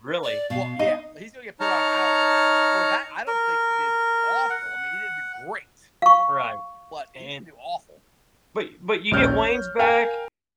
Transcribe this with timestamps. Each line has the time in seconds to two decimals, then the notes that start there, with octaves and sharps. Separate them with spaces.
0.24 D5
0.50 B2 F5
0.79 D#4 D#5
1.60 D#4 C#5 A5 A#5 F6
3.27 A#4
4.50 F#5
6.02 F5 C#6
9.11 A#1 D#2 C#4 F6 G6
9.34 C#5
9.79 A#4 F5 G5 G#5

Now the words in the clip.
Really. Well, yeah, he's to get put on island, but for that, I don't think he did awful. I mean, he didn't do great, Right. but he And- didn't do awful. But but you get Wayne's back,